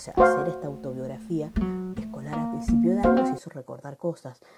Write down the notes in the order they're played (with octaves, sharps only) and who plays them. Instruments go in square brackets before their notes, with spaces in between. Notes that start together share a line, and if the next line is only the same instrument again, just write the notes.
[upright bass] A3 [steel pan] F#4 C5 F5
[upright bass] A3
F#3
A3
A#3
A#3
[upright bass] A#3 [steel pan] F#4 C5 F5
[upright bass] C4